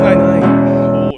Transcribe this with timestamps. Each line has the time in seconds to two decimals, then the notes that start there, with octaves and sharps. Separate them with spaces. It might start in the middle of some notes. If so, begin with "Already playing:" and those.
Already playing: E2 B2 G#3 C#4
0.41 E2 B2 G#3 C#4